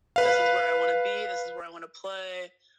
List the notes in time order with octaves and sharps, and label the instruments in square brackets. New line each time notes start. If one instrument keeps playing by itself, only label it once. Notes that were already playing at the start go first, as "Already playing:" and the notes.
[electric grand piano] B4 F5